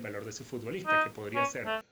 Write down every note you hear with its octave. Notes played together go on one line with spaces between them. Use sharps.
D#4
C#4
A3